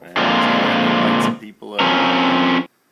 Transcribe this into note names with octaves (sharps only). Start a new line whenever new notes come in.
A#2 D3 F3 G#3 C4 F4
F3 C4 C#4 A#4